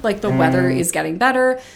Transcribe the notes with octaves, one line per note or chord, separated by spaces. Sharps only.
C3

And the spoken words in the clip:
Like the weather is getting better.